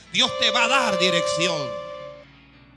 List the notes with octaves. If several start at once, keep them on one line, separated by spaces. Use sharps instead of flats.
C5 D5